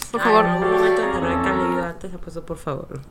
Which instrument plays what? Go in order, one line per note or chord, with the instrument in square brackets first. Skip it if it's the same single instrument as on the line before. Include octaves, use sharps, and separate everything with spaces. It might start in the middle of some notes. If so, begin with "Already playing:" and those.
[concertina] G4 D5
[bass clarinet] F3
[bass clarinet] F#4 [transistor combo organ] G4 A4 [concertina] C#5 D5 F5
[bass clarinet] C4 [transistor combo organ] G#4 A#5
[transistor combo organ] E2 [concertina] C#4 A4
[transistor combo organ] A#4